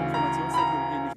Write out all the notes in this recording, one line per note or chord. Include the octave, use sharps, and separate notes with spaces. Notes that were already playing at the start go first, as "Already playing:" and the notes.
Already playing: D2 C#3 E3
A#5
B5
A#5